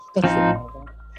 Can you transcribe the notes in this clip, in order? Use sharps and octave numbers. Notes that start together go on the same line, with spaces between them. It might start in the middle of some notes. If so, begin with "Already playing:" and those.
F3 C4 D#4